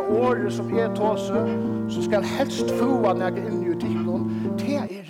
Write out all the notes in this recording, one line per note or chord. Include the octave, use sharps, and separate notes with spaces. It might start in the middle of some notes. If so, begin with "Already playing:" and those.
Already playing: G4
A#2
A#2
G3
G3
A2 A#4
A2
F3
F3
A#2 A#4
C5
A#4
A#2
F3
F3
A2
A2
G3